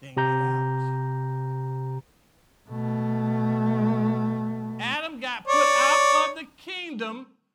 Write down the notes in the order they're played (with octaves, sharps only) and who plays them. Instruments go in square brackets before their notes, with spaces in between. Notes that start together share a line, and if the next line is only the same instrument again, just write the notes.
[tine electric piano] C3 G4 A#5 G6
[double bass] B2 A3
[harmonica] C#5 D5